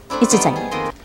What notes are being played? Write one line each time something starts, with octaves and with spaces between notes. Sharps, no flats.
A3 C4 D4 E4
G3 B3 D#4 G5
G#4
F2 D#3 A#3 D#5 C6